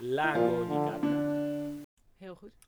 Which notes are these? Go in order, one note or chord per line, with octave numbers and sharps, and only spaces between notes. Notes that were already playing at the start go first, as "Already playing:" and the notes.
E4
A#2 F3 F4
D3
D3 D4